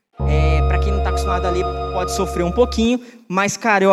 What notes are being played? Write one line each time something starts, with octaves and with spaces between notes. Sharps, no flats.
C#2 F#2 F5 D#6